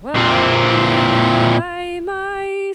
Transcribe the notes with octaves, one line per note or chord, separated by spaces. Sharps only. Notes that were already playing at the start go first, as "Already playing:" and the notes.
A#2 C4